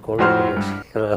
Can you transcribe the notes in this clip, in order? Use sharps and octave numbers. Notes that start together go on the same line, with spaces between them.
F2 A2 F#4 C5 C6 F6
G2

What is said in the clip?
collo perché si era